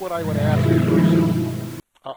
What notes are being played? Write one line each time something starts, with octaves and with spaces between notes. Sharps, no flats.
G2 B2 D#3 F3 G#3 E4